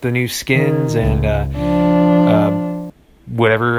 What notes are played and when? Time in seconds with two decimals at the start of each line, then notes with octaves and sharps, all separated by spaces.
0.53 D#3
1.00 C#2
1.58 F3 D4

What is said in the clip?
the new skins and uh, uh, whatever